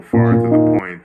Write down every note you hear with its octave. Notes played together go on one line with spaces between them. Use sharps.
A#2
A#2
D#4